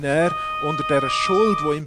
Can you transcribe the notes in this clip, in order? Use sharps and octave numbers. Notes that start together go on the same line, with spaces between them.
D#5
D6